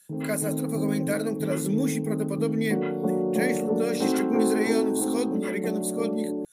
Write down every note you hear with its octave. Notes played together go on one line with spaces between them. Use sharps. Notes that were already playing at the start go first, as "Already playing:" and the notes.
D#3 A3 C4
D#3 A3 C4
D#3 A3 C4
D#3 A3 C4
D#3 A3 C4
D#3 A3 C4
D#3 A3 C4
D#3 A3 C4
F#3 A#3 D4 F#4 A4
F#3 A#3 D4 F#4 A4
F#3 A#3 D4 F#4 A4
F#3 A#3 D4 F#4 A4
A3 C4 D#4 F#4
A3 C4 D#4 F#4
A3 C4 D#4 F#4
A3 C4 D#4 F#4
F#3 A3 D4
F#3 A3 D4
F#3 A3 D4
D4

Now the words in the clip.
w katastrofę humanitarną, która zmusi prawdopodobnie część ludności, szczególnie z rejonów wschodnich, regionów wschodnich,